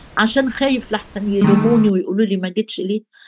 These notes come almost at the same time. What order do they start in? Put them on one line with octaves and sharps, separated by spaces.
G#3 D#3 A3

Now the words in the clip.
عشان خايف لحسن يلوموني ويقولوا لي ما جيتش ليه؟